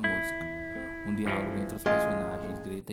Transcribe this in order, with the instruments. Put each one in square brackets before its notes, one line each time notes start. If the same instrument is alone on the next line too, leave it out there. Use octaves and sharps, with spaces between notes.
[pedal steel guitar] E4
[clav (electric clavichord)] G2 E3 F3
[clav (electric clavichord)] A1 F4 [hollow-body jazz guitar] G#3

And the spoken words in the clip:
música. Um diálogo entre os personagens Greta